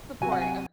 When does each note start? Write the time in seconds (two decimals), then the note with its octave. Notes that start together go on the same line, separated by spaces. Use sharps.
0.21 C3 F#3 C4 F#4 G#5
0.32 F#5
0.41 G#5